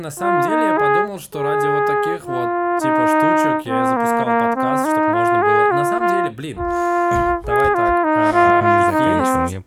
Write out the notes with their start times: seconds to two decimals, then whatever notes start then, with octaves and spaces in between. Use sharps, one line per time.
0.20 F4
0.49 D#4
0.78 G#4
1.35 G#4
2.23 F4
2.81 D#4
3.68 C4
3.97 A#3
4.26 A#3
4.55 C4
4.85 D#4
5.14 F4
5.43 G#4
5.71 F4
6.00 F4
6.59 F4
7.47 G#4
7.75 F4
8.04 D#4
8.33 F4
8.62 F4
8.91 D#4
9.20 C4